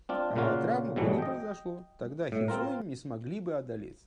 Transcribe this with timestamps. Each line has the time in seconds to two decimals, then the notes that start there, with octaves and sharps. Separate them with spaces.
0.09 C4 D4 F4
0.36 A#2 C#3 A#3 F4 F#4
0.96 G#2 B2 E3 F#3 G3 A3
1.18 D#5 G5
2.32 A2
2.48 C4 F4 A#4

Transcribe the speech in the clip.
а травмы бы не произошло. Тогда хицоиним не смогли бы одолеть.